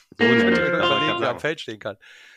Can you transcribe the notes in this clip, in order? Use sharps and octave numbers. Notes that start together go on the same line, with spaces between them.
A#3
F3
F4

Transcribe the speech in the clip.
So nämlich. Könnt ihr euch noch überlegen, wer am Feld stehen kann.